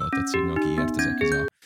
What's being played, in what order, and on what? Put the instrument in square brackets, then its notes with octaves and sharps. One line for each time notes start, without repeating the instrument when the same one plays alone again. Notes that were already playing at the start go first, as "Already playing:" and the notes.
Already playing: [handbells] E6
C#4
G4
D#4
B3
C#4 G#6
G#4
G6